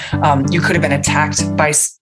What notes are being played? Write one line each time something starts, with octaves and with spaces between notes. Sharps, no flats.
G2 D3 G3 D4
G2 D3 G3 D4
G2 D3 G3 D4
G2 D3 G3 D4
G2 E3 G3 D4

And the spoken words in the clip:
Um, you could have been attacked by